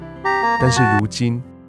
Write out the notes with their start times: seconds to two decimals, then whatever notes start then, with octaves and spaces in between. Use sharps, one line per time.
0.24 G4 A#5
0.42 A#3
0.59 A#3
0.66 A#5
0.76 F#4 A5